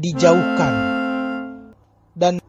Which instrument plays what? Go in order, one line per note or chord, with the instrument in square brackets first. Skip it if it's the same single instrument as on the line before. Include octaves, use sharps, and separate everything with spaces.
[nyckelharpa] A3 F5 [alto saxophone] C4